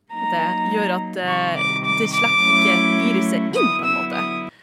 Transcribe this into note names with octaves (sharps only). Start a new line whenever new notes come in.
F#3 A#3 D#4 A#5
C3 D#3 G3 C#6
D6
D6
D6
F#3 A3 C#4 E4
D3 F#3 B3 E4 D#6
E6
D#6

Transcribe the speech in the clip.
det, gjør at eh, det slipper ikke viruset inn, på en måte.